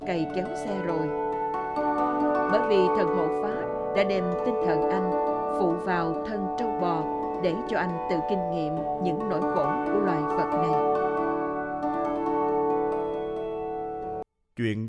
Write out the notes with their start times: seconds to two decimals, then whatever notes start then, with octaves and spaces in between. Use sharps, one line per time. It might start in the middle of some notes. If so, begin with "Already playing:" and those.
0.01 D3 F#3 A3 E5
0.16 F#5
0.30 F#5
0.45 E5
0.67 B4
0.89 A4
1.32 A4
1.54 F#4
1.76 D3 A3 D4
1.98 B3
2.20 D4
2.35 F#4
2.49 A4
2.64 B4
2.86 F#4
3.07 B4
3.51 B2 F#3 A3
3.95 D5
4.17 B4
4.32 B4
4.38 A4
4.61 E4
4.82 D4
4.97 F#4
5.12 D4
5.26 B2 F#3 A3 D4
5.70 F#4
5.92 F#4
6.14 D4
6.58 A4
6.79 B4
7.01 B2 F#3 A3 A4
7.23 F#4
7.34 F#4
7.45 A4
7.66 A4
7.89 B4
8.11 D5
8.77 D3 A3
9.20 F#4
9.42 D4
9.56 A4
9.63 F#4
9.86 E4
10.08 F#4
10.30 A4
10.52 D3 F#3 A3 D5
10.73 A4
10.95 F#4
11.17 E4
11.83 D4
11.94 E4
12.05 A4
12.16 E4
12.26 D3 F#3 A3 F#4
12.48 A4
12.70 B4
12.92 E5
13.14 F#5
13.36 E5
14.02 A2 F#3 A3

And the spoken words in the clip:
cày kéo xe rồi. Bởi vì thần hộ Pháp đã đem tinh thần anh phụ vào thân trâu bò để cho anh tự kinh nghiệm những nỗi khổ của loài vật này. Chuyện